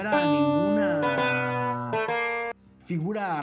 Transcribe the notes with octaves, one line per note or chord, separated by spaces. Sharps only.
D4
B3
B3
A3
A#3